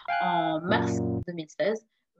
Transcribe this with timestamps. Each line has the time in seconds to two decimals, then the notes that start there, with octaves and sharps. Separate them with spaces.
0.08 F5 G5 G#5 F#6
0.68 F#2 A#2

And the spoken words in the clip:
en mars 2016,